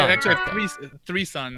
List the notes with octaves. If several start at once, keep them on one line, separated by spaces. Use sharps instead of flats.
A4
C#4
B4
F#4
D4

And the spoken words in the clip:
I actually okay. have three three sons.